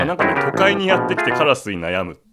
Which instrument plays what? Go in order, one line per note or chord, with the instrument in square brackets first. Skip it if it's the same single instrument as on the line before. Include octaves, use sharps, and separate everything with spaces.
[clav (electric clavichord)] D#3 F#3 G#3 C4 D#4 E4
C#3 B3 G4 A#4
A1 F3
A#1 B2 F3
A3 F4 G#4
B2 F4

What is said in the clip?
あなんかね都会にやってきてカラスに悩むっ